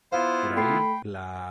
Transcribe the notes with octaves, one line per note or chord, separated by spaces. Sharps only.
B3 E4 F4 C5 F5
A3 G5 B5 C7